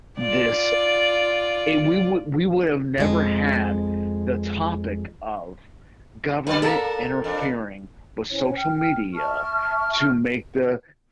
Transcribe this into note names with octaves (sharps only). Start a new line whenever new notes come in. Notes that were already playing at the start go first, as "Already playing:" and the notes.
F4 D5
F2 G#3
F#2 B2 B4 D5
A#3 A4 A#4
F2 D4
C#4 E4 C5 C#5
G5 F6
E5 A5 C#6 F6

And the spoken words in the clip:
this. It, we would, we would have never had the topic of government interfering with social media to make the